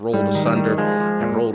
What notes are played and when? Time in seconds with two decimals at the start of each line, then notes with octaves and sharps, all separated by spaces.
0.13 G#2 G3
0.35 D#3
0.46 G3
0.56 D#3
0.78 F3 G#3
1.00 F3
1.21 A#2